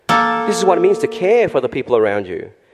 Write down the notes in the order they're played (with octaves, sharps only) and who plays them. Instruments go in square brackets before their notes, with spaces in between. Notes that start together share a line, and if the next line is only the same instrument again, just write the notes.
[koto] A#3 A4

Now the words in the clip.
This is what it means to care for the people around you.